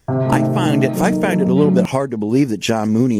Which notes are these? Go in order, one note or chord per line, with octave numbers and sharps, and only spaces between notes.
C3
D#3 A3
C3
D#3 A3
D#3
F#3 A#3 D#4 A4
D#3
F#3 A#3 D#4 A4
F#2
D3 F#3 A3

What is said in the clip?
I find it I find it a little bit hard to believe that John Mooney